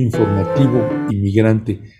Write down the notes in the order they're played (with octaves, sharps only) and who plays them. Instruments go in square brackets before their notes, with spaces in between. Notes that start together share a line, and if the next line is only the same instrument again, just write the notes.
[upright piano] E3 [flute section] A4
[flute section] C5
[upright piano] D3
[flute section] D4
[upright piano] D3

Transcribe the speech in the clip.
Informativo Inmigrante.